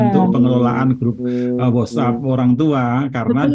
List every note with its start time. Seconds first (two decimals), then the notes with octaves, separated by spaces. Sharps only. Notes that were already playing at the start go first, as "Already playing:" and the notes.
0.11 A#2
1.19 B2
1.91 A#2